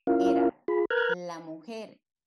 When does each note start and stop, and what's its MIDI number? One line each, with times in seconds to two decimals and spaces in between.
0.07 0.49 61
0.07 0.49 64
0.07 0.49 65
0.07 0.49 70
0.07 0.49 77
0.68 0.85 65
0.68 0.85 68
0.68 0.85 83
0.91 1.13 70
0.91 1.13 71
0.91 1.13 82
0.91 1.13 89
0.91 1.13 90
0.91 1.13 92